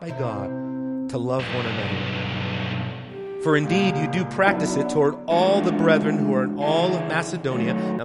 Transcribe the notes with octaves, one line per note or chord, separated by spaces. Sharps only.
C3 C4 E4
B1 G2
G4
C#2 A#2
F#3 B3 D4 E4
E3 G#3 A3 D4 F4 F#4
C#3 E3 E4 G#4
D#3 F#3 A3